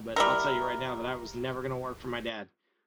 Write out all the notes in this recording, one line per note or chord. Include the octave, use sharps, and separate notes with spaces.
G3 E4 A#4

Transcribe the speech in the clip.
But I'll tell you right now that I was never going to work for my dad.